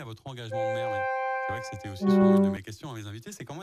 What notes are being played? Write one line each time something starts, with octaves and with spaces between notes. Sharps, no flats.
C5 G5
G3 F#4